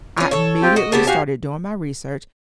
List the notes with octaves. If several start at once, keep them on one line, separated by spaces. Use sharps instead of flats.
C#4 F4
A4 C#5
C4 F4 G4
F#4 D#5
C#3 B3 G4 A5
F#4 G4 F5 G#5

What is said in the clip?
I immediately started doing my research.